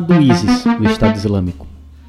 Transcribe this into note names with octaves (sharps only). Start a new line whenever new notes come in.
F3
F3
B3
A#3
A3
A3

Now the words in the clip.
do ISIS, o Estado Islâmico.